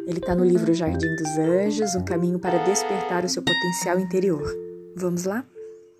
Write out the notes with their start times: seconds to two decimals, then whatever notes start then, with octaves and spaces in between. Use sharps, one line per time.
0.23 C5
0.38 B3
0.55 A3
0.68 E4
0.87 F2
1.03 A6
1.25 G5
1.44 A#4
1.66 D4
1.82 F5
1.97 F#2
2.11 F4
2.45 B3 G#4 A4 F5 F#5 A#5
3.47 A#5